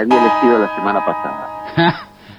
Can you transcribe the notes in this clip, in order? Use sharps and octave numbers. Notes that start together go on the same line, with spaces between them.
D#4 G#5 B5